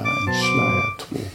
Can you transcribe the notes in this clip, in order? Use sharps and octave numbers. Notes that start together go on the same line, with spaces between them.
D6
B2 F#3 C5 A5
D6